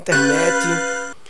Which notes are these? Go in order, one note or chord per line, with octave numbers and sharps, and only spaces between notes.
C#4 G4 B4 F5 F#6 G6 A6